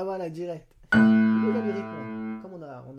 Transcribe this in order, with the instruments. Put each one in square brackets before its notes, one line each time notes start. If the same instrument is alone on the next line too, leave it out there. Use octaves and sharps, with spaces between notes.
[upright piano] A2 F#6